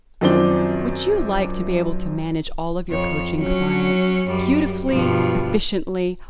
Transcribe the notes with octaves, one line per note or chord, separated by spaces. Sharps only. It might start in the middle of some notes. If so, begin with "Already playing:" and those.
F#2 D#3 F3 C4 D4 G7
F2 C#5
F#3 C#4
F#2 G3
G2 B2 F3